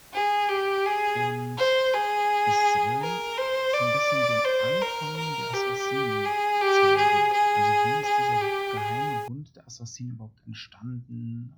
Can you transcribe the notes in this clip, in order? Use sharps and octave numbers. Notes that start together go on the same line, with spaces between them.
G#4
G4
G#4
C5
G#4
A#4
C5
D5
C5
A#4
A#4
G4
G#4
G4
G#4
G#4
G#4
G4
G#4